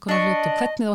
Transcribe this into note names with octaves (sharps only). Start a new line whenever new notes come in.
D4 D#5 C#6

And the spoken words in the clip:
konar hlutum, hvernig þú